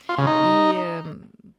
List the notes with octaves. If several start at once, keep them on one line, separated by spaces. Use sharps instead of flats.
F4
C#3
D#4